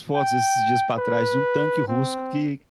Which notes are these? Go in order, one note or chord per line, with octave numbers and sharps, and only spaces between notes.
G5
B4
C4